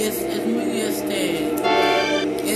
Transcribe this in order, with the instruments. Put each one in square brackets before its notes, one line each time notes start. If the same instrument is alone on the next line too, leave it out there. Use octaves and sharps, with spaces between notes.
[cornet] F#4 [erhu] A4 [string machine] D5 D6 G6 [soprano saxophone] F5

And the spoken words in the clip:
es, es muy, este...